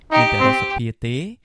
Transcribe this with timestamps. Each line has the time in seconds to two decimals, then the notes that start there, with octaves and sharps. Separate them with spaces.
0.11 D#4 G4
0.40 C4